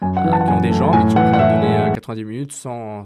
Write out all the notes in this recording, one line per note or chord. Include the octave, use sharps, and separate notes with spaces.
F#2 G#5
F#5
E3
A5
F#5
F#2 G#5
A3
A2 G#5
E3 F#5
F#5
A2 E5
G#3